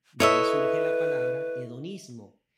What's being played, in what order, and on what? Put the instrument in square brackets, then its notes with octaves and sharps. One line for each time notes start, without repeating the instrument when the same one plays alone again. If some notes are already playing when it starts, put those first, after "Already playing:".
[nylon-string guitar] E4 A4 [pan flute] B4 [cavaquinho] C#5 D#5 E5